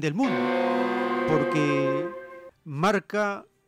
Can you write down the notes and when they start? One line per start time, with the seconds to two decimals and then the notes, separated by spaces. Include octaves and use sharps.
0.24 B3 F4 F#4 C5 C#5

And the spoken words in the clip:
del mundo, porque marca